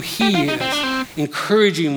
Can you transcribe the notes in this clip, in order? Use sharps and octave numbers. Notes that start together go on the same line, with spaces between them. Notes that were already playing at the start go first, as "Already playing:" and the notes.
G4
F4
D#4
C4
D4
C4